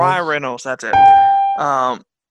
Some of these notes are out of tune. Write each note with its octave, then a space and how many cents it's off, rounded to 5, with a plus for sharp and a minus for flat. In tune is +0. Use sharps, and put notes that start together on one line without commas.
G5 +10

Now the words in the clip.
Ryan Reynolds, that's it. Um,